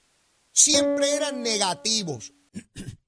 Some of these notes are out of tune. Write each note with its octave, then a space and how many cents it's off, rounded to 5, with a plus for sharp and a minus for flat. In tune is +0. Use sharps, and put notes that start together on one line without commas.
C#4 +45